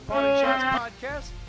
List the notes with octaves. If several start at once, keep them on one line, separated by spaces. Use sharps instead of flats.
C#4
C4